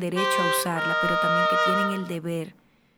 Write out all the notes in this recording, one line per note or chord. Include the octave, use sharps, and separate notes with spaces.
G4 C5
A#4 D#5